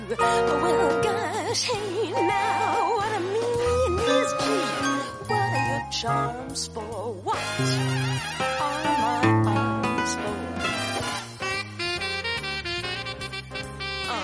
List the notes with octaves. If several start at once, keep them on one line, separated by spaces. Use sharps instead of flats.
B2 F#3 A#4 F5 A#5 D#6
G5 A#5
E2 D#6
C#4 C5 D5 D6
C#6 G6
A#2 G5 A#5
G#5 D#7
C#3 G#4
C3
C4
D4
A2
C#4
B3
B4
E5